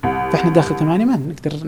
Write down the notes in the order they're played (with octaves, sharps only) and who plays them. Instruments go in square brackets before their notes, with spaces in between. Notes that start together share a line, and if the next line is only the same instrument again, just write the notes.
[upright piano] C2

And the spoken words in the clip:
فإحنا داخل ثمانية ما نقدر